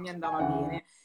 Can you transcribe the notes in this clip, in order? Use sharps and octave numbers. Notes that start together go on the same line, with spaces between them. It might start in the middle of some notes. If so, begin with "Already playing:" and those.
G#5
G5
D2 C#3 E3 F#5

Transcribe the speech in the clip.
mi andava bene.